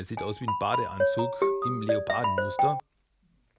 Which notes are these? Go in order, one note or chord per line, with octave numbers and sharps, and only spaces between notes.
G#5
B5
B5
C#5
A#5
G4
D#6
D5
E5
B5
C5
G5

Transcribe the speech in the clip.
Es sieht aus wie ein Badeanzug im Leopardenmuster.